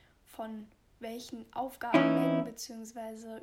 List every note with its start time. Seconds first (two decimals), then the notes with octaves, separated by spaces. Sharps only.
1.94 E3 C#4 D#4 E4